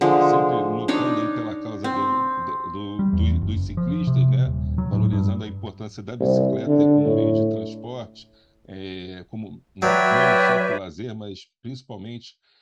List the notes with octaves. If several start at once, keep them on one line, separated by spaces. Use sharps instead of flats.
D3 F3 G#3
D4 D#4 C#5 D5
C4
G3
E2
F#1
F3
C3
D#1
F#3
A2
G2
C2
D3
A2
F#3 F#4 B4 C#5 D5 E5 G5